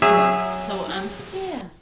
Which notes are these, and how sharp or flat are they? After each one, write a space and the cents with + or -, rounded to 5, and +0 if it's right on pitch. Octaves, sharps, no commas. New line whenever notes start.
F#3 +0 G#4 -25 E5 +0